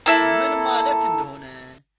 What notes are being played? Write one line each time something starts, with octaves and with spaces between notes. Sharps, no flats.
A#3 E4 A4